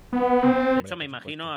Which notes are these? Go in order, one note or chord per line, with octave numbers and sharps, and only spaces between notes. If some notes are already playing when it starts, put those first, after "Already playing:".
B3
C4